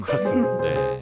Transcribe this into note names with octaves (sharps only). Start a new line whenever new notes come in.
B4 D5
B3
G#4 C5
B2 G#4 C5
G#4 C5
C2
G#4 C5